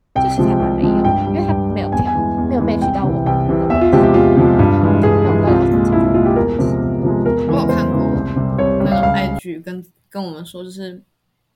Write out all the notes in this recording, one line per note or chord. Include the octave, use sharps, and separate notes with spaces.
C2 G5
C3 F3 G#3
C2
C3 F3 G#3
G2 G5
G3
G2
G3
E2 G#5
G#5
E3 G#3
E2
E3 G#3
C2 G5
C3 E3
C2 G5
C3 E3
E2 E5
F4
C3 F3 G#3 G4
G4
E2 F4
C3 F3 G#3
G2
E3 G#3
G2 G#4
E3 G#3
C2 F4
A#2 G#3
C2 E4
E4
A#2 G#3 F4
G4
E2 A#4
C3 F3 G#3
E2
C3 F3 G#3
E2 A#4
C#3 E3 G#3
E2 C5
C#3 E3 G#3
C2
C3 G3
C2 C#5
C3 G3
F5
C#2 F5